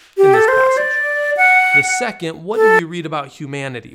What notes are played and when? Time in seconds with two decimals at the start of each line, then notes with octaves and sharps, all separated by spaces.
0.18 G4
0.34 A4
0.48 C5
0.77 D5
1.37 F#5
2.55 A4